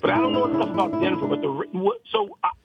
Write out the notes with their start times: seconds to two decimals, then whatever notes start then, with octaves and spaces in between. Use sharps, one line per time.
0.05 B2 D4
0.15 E4
0.24 G#3 D4
0.34 E4
0.44 D4
0.52 C#3 E4
0.63 D4
0.74 G#3 E4
0.83 D4
0.93 E4
0.99 C#3 D4
1.13 E4
1.21 G#3 D4